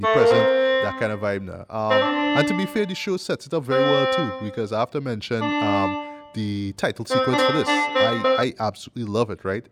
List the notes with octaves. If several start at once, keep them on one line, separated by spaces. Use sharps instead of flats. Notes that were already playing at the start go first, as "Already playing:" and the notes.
A3
A#3
C4
C4
D4
C4
D4
C4
D4
C4
D4
C4
C4